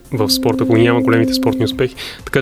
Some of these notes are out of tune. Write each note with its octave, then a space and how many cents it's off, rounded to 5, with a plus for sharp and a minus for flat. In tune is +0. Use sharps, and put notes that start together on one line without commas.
C4 -5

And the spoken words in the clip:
в спорта, ако няма големите спортни успехи. Така